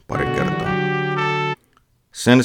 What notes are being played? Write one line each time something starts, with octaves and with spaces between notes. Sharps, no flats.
B2 D3 F#4
C#3
B2 D3
D3 F#3
E3 G3
D3 F#3 G4
A4